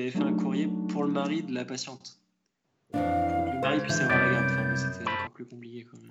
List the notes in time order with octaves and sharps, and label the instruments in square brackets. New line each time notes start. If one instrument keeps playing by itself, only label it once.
[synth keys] F#3 A3 D4 D#4 F#4
[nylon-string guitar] F2 E3 D4 [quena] F5
[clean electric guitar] C#2 C#3 [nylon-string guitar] C5
[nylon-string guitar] D3 E3 [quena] G6
[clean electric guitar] C2 B3 D5 [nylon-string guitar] F#2
[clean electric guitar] C5 A5 B5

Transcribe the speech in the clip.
avait fait un courrier pour le mari de la patiente. Ouais, Pour que le mari puisse avoir la garde. Enfin, bon, c'était encore plus compliqué, quand même.